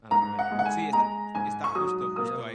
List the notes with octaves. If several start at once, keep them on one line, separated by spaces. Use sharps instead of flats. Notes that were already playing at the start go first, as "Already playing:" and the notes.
G#2 A#5
F#5
G#3
F#5
G#5
G#3 A#5
G#2 G#5
C#6
F#3 D#6
A#3 D#6